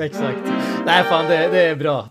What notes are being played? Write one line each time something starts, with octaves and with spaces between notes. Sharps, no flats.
G3 G#3 A#3
G3 A#3 C4 D#4 E4
A#4 D5 G5
C#4 A4